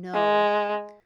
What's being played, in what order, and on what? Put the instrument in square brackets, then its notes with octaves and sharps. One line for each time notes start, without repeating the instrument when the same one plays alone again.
[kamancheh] G#3